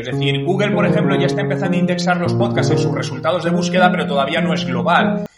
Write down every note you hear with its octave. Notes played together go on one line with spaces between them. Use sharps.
C#3
G#3
F3
D#3
C#3
F3
A#2
A#2
C#3
D#3
F3
G#3
F3
G#3